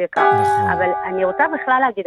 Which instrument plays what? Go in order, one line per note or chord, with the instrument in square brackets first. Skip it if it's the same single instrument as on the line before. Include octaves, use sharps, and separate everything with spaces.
[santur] G4 E5 F#5 G#5